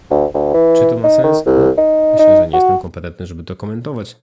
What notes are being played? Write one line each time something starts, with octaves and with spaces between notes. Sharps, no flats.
D2
D2
E3
D#4
D#3
C2
D#4
D#4
F#4